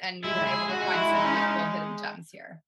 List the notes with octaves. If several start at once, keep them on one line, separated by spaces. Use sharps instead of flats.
G#3 E4
G#4
G#3 F#4
F#4
E4
D#4
C#4
D#4